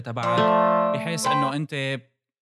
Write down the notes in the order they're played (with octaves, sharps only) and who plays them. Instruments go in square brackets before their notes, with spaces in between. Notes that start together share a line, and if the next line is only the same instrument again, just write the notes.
[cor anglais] F3 [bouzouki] D4
[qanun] A3
[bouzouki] B4 G5 [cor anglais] C5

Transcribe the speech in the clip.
تبعك بحيث أنه أنت